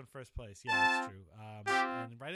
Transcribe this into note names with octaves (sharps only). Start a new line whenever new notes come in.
C4 F4 A5
C4 F4 G4